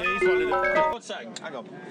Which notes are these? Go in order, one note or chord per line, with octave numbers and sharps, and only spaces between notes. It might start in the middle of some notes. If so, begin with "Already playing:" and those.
D#6 A6 D#7
F#4 F#6 C7
C#5 G5 B5 E6
D5 G6 C#7
D#5 A#5 D#6 B6